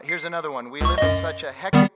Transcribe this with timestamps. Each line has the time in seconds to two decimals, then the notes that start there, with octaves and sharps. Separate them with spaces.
0.09 C7
0.81 C#2 C#6
0.98 F#2 D#5
1.73 D#3 G3 B3